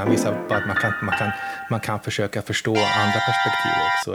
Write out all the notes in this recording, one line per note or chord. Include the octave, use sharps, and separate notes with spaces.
F3 A3 B3 C4 D4 D#4
F6 F#6 A6 A#6
D#6 F6 A6 A#6
G5 F6 G6 A#6 E7 F#7
F5 G5 A#5 B5 A6 A#6